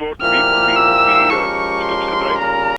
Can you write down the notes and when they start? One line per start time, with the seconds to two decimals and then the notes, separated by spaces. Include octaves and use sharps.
0.21 A#2 F3 A#3 E4 G4 F6
0.76 E6
1.29 F3 G#3 C#4 G4 A#4 C#6
1.84 C6
2.38 C#3 G3 A#3 F4 A#4 A#5